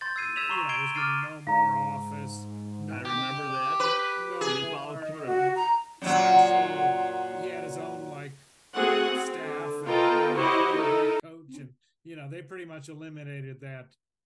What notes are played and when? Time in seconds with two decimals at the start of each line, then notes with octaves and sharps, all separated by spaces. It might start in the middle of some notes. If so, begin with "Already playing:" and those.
0.01 C6 G6 A6
0.16 E6 G#6 C7 D#7
0.36 E6 G#6 B6 E7 F7
0.49 A#5 C6 C#6 C7 F7
0.69 G#6 C7 D7 G7
0.95 D6 F6 A6 C7 D#7
1.47 G#2 F5 A#5
3.05 G4
3.80 B4
4.41 G#4
5.02 D#5
5.26 F#4
5.56 A#5
6.02 F#2 A#2 F#3
8.74 A3 C4 F#4 G#4 F#5
9.11 C4
9.42 D3
9.85 B3 F4 A4 A#4 D#5 G5
10.33 E4 F#4 G4 C5 C#5 D#5
10.74 D#4 E4 A4 A#4